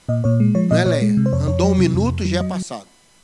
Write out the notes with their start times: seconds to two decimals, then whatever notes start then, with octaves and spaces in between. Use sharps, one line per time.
0.09 A#2 D#5
0.24 A#2 C#5
0.40 G#3
0.55 F3 C#5
0.71 A#2 D#5
0.86 A#2 C#5
1.02 G#3
1.17 C3
1.26 C5
1.33 F2 C#5
1.48 F2 C#5
1.63 F#3
1.78 C3
1.94 F2
2.09 F2
2.25 F#3
2.40 F#3 D#5